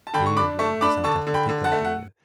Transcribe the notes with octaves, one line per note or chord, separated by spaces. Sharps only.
A5
D3 G5 B5
C#6
D4 B5 D6
A3 A5 C#6
D4 B5 D6
D3 A5 C#6
D3
G5 B5
D3
F#5 A5
A3
F#5